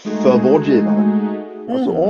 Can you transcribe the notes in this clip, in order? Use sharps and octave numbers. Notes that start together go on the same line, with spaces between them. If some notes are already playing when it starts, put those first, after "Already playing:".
G#3 A3 D#4 F#4 G#4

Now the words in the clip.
för vårdgivaren. Alltså Mm.